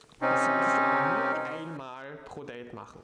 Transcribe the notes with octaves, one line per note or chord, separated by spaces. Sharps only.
C3 C4 C#4 D#4